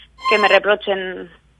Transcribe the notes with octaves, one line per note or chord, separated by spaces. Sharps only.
C6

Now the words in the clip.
que me reprochen